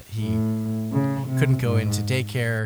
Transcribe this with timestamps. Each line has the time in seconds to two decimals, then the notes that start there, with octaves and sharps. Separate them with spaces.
0.20 A2
0.92 C#3
1.28 C3
1.64 G#2